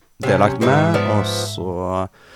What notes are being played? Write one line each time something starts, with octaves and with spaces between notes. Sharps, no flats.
C3 F#3 C#4
G#2 C3 E3 D#4 E5
F3 B3 D5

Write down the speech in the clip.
det lagde vi, og så